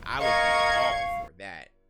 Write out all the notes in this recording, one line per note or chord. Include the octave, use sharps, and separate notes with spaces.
A#4 D#5 F5 C#6 G#6